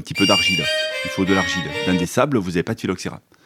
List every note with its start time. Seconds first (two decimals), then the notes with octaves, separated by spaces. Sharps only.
0.15 D7 F7
0.61 D#5 G6
0.92 C5 D5
1.27 C#4 A#6
1.69 D4 A#4